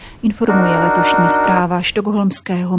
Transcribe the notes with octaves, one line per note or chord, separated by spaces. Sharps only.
D4 D#4 F#4 A#4